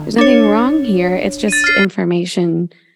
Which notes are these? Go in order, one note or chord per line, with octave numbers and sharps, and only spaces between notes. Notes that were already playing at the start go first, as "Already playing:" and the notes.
D4 C#5
A6 D#7
F6 C7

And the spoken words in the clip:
There's nothing wrong here. It's just information